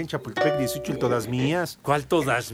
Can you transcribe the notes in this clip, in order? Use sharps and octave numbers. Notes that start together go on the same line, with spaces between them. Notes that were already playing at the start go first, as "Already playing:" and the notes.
F#4 D5